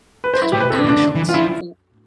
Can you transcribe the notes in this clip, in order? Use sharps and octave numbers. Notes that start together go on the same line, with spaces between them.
B4
C5
E4
A2 G4
B2 B4
C3 A4
D4
B2
D4
D3
E3
F4
F3 E4